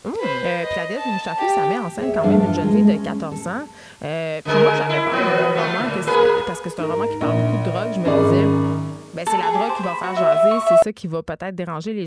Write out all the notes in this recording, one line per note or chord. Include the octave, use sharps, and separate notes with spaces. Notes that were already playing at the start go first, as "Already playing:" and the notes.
B4 C5
D#5
A5
G4
G#4 C#5 E5
G2 F3 D4 G#4 E5 F5
F4 A4
G#3
C#4
A4
D3 G#3 A#4
E4
B2 F3 B3
A3 F4
A2 D#3
A#3 G#4 B4
G#2 A#4
A#1
G#1 F#2 C#4 G#4 D5
A4
G#4
G4
C5
B5
F#4
E5
E5
C#6
E5